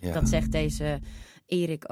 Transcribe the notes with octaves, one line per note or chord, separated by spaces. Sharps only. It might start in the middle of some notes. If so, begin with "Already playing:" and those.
D1 G#1 C3 A3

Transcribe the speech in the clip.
Ja. Dat zegt deze Erik